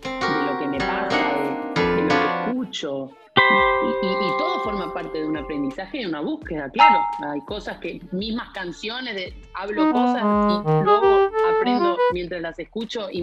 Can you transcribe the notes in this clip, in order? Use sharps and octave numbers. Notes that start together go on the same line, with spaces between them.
C4
F#4 G4 A#4
F#3 G3
A#3 C4 D4 D#4 F#5
F2 F4 B4 D5
F3 D4 F4 F#4 B4 C#5
G4 C5 B5
G#5 A#5 E6 C7 F7
D#4
B3
G#3
D#3
G#4
G4
A4
B3
F4
B4